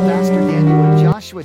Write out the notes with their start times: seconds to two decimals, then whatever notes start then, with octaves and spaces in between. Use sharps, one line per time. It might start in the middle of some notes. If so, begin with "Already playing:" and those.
Already playing: F#3 G3 F#4
0.12 G3
0.31 D4
0.48 D#3 D4
0.67 F#4
0.84 G3